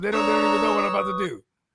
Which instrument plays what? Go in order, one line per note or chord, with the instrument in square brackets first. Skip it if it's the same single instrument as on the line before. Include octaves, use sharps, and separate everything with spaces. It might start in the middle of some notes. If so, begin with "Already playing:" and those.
[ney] D4 [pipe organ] B4 C#6 D#6 [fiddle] C#5 E6 [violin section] A#5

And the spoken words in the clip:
They don't, they don't even know what I'm about to do.